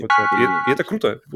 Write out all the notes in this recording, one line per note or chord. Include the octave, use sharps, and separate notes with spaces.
G#5 C#6 F6 F#6 B6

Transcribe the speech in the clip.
Вот, вот, вот. И, и это круто.